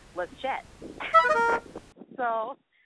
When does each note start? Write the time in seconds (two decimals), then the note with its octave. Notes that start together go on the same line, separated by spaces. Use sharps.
1.14 E5
1.19 B5
1.24 B4
1.29 D#5
1.34 A#4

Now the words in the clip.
Let's chat." so